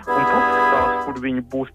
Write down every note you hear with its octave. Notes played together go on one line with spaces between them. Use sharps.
E2 G2 B3 E4 G#4 B5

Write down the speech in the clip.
un paskatās, kur viņi būs